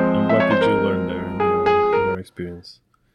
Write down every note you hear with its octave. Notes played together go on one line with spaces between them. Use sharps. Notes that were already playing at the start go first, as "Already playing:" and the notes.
Already playing: F3 G#3 C4 C5
E5
C#5
C5
A#4
G#4
G#4
A#4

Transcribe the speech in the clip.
And what did you learn there in your in your experience?